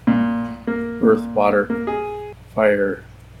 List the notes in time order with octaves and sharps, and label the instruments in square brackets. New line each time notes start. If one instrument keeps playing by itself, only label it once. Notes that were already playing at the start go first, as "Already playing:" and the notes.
[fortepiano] A#2
A#3
A#2
A#3
G#4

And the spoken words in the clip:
uh, earth, water, fire,